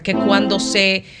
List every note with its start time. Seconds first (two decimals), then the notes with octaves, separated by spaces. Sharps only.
0.12 A2 C4